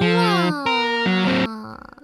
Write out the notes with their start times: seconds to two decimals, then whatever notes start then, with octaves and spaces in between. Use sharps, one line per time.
0.01 F3
0.66 A#4
1.06 F#3
1.25 F#3 C4